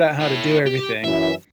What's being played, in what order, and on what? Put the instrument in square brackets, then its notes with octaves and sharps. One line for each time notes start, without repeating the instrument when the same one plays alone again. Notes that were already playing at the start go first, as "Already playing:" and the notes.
[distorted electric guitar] E4 C#5
G4
[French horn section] F#2 E3 [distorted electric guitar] E5